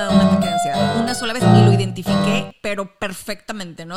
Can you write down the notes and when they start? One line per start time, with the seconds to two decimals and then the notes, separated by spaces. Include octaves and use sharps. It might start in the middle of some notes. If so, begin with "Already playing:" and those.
Already playing: E5
0.09 F#2 D#3 G3
0.42 F5
0.74 G2 D3 G3
1.07 F#5
1.40 A#1 A#2 F3 G#3
2.06 G2 D#3 G3